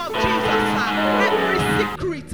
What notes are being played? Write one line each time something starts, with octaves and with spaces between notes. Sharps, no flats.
A4
A2 B4
G#2 A4
G#2
D#5
C#5
B4
A4
F#2 G#4
G#2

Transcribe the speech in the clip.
of Jesus, every secret,